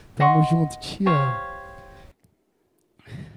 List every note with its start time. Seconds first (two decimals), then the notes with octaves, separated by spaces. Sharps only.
0.20 D#5 F#5 C6 C#6
1.06 G4 C5 C#5 F5